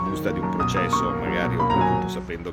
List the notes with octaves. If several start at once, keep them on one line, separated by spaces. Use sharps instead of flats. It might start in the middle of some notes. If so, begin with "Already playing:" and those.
Already playing: F#2 C#3 C#6
D#3
A#3
F#2
B2 D#6
A#3 D#6
A#3 C#6
A#3
F#3
B2
A#3 B5
A#5
F#3
G#5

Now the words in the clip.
busta di un processo, magari oltretutto sapendo